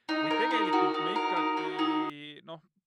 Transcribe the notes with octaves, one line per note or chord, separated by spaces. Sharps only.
D#4
A#4
D#4
F#4
D#4
A#4
D#4
F#4
D#4